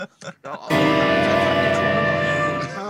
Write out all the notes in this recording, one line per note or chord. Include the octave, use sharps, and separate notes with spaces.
F#2 C3 D#3 F4 B4 D5 E5